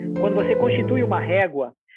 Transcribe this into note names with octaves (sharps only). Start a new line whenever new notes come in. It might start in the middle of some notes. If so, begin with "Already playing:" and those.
Already playing: D3 F3 A3
C5
B4
A2 G3 B4
B4
A4